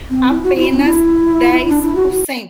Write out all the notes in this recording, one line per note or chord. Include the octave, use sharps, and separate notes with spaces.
C4
E4
F#4
E4
C4
D4
E4
D4
E4
F#4